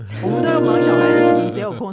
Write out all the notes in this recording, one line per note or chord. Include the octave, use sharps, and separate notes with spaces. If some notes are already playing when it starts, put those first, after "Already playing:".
A#3 D4 D#4 F4